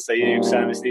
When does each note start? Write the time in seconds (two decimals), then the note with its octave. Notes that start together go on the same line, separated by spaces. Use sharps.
0.20 A#2 G3 B3 D#4 F#4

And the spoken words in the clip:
sayıya yükselmesini